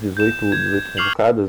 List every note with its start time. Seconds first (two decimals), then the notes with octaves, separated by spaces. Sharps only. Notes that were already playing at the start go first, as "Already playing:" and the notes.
0.17 G6 E7
0.52 G#6
0.97 C#6 D6 F6 C7 F7 F#7